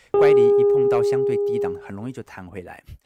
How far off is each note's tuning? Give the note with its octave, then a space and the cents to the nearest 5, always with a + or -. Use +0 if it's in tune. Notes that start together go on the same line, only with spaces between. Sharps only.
G#4 -35